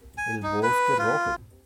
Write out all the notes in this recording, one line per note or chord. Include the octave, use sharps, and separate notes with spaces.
G#5
D#4
B4
F4